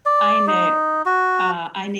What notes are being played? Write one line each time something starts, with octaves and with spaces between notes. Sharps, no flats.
D5
D#4
F#4